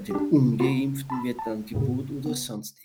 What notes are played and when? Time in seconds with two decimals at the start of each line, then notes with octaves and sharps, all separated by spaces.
0.11 D4 G4
0.60 F4 F#4 A#5 B5 D7
1.10 A5 B5 E6
1.39 A5
1.74 F#2 A2 C#3
2.26 B3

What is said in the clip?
den Ungeimpften wird dann Geburt oder sonst